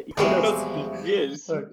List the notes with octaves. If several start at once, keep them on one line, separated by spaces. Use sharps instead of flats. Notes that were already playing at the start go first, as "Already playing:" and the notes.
E2 C3 F3 G3 G#3 F#4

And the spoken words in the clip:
I teraz, wiesz, tak.